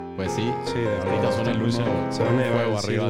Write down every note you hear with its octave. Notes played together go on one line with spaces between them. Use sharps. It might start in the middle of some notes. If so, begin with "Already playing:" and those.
Already playing: F2 G4
C3 F3 A#3 G#4
G#4
F2 A#4
C5
C3 G3 C4 A#4
C5
F2
C3 E3 G#3 C4
A#4
A#2 C5
C5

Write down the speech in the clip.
Pues sí. Sí, de Ahorita acuerdo, son el uno Se van a un llevar juego el arriba